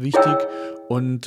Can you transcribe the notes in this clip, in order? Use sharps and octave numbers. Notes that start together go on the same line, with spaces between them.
E4 G#4 C#5 D#5 G5 E6